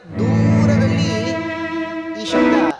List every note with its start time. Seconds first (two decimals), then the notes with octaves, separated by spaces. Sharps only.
0.13 F#2 A2 E3
1.08 E4
2.30 B3 C#4 D#4 E4 B4